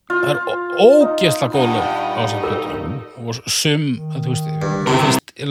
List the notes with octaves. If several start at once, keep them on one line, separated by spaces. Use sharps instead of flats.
F4
D#4
G2 A#2 G3 D#4 F#5
A#4
D#3
G2
C3 E4 A#4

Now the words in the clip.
það er ógeðslega góð lög á þessar plötu. Og sum, þú veist, mér finnst